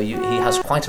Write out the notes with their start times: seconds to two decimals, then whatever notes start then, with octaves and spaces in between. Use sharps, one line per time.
0.14 F#4